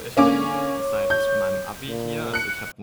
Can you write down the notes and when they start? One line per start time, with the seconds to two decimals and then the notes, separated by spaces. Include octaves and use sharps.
0.17 D3 A#3 C#4 D6
0.77 C#5
1.10 G6
1.87 A#2
2.34 F#6 C#7